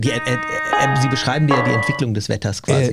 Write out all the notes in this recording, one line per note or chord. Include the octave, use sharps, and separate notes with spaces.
D#4
G#4
D4 C#5 B5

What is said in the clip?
Die, äh, äh, sie beschreiben dir ja die Entwicklung des Wetters quasi.